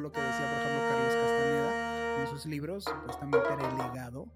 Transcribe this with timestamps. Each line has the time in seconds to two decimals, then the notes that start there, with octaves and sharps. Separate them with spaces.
0.15 A#3 A#4 A#5 F#6
2.87 D#3 F3
3.09 F#4
3.33 A#4 C#5
3.45 D#3 E4
3.60 G3 D#4
3.80 F#4